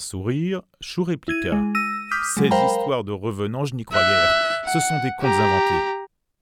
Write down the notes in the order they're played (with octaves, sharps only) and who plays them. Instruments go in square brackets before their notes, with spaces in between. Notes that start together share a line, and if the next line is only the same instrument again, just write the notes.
[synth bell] E4 G#6 D#7
G#3
E6 A#6 D#7
D6 D#6 F6 G6 B6
F#3 G#3
A#4 C5 F5 G5 A#5 B5
[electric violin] E5 F#6
F#5
G4 A#5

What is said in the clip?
sourire, Chou répliqua. Ces histoires de revenants, je n'y crois guère. Ce sont des contes inventés.